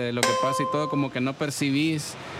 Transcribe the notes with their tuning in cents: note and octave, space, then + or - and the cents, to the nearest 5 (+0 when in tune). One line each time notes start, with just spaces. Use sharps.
C5 -10